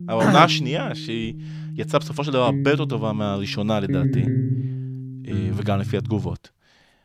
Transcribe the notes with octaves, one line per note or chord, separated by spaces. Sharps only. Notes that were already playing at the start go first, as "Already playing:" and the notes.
Already playing: F3
C#3
D#3
C#3
C#3
C3
A#2
C3
G#2